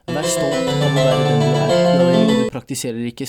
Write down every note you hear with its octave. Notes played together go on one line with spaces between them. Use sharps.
E3
E3 C5
E3
C4 B4
D3 B4
D3 D5
C4 E5
D3 D5
D3
E4
E4
F3 C5
F3
F3
A3
A3 B4